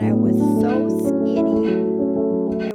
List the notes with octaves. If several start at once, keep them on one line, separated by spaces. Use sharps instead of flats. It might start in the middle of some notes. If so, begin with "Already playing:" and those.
Already playing: A2 F#3 D4
B3
F#3
D4
A3
E4
F#3
C#4
A3
E4
A3
F#3
F#3
C#4
A3
F#3
A3